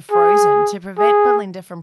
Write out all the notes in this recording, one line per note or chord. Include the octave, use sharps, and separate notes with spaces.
G#4
G#4